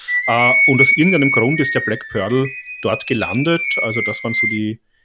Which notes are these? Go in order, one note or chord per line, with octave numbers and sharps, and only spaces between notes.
B6
C7
C#7
D7
C#7
A#6
A#6
A6
A6
B6
D#7
E7
D#7
D7
D7
C#7
C7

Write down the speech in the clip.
Äh, und aus irgendeinem Grund ist der Black Pearl dort gelandet. Also das waren so die,